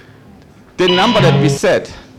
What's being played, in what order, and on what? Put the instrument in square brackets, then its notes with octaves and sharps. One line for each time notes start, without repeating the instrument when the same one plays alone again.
[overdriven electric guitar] B1 B5
[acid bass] C#3